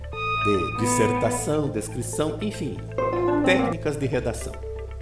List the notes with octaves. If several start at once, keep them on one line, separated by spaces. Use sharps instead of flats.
D#6
B3
C5
F4
D4
C4
A#3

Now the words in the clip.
de dissertação, descrição, enfim, técnicas de redação.